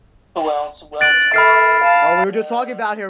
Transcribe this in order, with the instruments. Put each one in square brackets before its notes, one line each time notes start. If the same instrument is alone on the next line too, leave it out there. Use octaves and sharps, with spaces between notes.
[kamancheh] F#6 [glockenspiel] A6 D7
[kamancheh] A4 E5 [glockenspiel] B5 F6 C7
[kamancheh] F5 A5